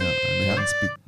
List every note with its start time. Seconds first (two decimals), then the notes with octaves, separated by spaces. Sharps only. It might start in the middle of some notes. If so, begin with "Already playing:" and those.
Already playing: C5
0.58 D5